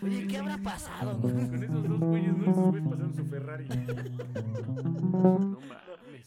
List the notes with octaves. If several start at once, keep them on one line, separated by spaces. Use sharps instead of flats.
G3
B2
A2
B2
D#3
E3
E3
F#3
G3
F#3
F#3
D#3
C3
B2
A2
C3
E3
F#3
F#3
F#3
G3